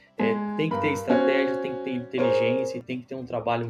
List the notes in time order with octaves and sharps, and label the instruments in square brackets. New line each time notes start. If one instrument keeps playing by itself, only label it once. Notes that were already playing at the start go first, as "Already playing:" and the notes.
[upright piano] G#3
G2 A#4 B5
C#4 F#4 C5
G#4 A#4 C5 C#5